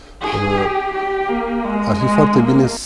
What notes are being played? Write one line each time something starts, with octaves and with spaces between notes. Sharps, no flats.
G#4
G4
G4
A#3
G#3
G#3
A#3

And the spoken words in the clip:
uh, ar fi foarte bine